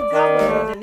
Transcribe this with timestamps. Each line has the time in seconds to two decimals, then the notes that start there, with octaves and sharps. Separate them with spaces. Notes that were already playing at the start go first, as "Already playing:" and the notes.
Already playing: D5
0.12 D#3
0.30 D#2
0.48 A3